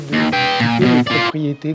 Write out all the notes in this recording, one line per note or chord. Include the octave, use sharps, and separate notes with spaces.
D#2
B4 G5
A#2
D2 B2
F4 D5